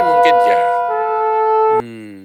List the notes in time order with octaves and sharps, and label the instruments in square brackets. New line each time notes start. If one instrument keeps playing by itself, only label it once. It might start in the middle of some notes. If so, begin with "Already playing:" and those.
Already playing: [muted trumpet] B4 [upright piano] F5
[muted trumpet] A4